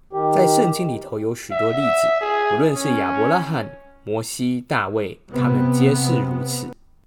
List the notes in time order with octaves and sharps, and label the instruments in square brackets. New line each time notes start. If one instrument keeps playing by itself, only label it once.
[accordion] D#3 G4
[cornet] E5
G#4
C#4
[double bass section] C3 B3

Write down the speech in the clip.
在圣经里头有许多例子，不论是亚伯拉罕、摩西、大卫，他们皆是如此。